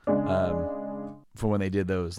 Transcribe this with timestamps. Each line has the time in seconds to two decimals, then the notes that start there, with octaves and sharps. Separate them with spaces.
0.07 C#3 G#3 D4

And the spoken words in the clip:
um, for when they did those.